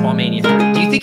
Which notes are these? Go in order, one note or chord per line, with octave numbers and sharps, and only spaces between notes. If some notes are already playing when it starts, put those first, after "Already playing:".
Already playing: A#2 F3 G#3
C#3 G#3 A#4
G#4
G#4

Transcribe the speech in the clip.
Ball Mania 3? Do you think